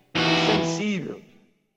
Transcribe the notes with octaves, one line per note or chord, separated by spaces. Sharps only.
D#2 E3 F#4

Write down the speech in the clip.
insensível.